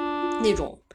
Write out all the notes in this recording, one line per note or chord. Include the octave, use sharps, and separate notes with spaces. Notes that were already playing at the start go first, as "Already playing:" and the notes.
Already playing: D4 F4
F4